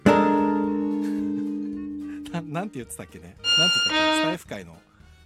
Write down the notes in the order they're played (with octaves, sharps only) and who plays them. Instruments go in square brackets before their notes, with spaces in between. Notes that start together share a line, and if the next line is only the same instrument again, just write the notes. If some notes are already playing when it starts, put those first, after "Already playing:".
[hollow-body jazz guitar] G#3 D4 A4 A#4
[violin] F6
D#4